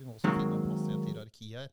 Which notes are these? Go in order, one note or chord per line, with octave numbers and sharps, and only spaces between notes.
D#3 F#3 G#3 A#3 C4